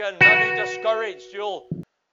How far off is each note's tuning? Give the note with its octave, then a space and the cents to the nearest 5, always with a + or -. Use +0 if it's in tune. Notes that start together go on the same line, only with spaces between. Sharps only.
F#4 +0 B4 -25 F#5 -20